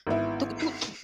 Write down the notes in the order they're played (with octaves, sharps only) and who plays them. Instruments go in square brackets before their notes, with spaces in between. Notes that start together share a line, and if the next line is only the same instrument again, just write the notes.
[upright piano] G#1 B3 E4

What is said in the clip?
¿tú, tú,